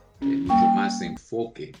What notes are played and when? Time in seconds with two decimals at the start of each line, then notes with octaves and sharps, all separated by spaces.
0.22 C#4
0.49 G3 A#3 G5 C#6